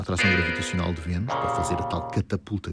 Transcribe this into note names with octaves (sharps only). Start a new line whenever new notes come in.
B3 F4 G#4 A#4 C5 D5
D#2 A#2 C#3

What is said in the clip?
atração gravitacional de Vênus, para fazer a tal catapulta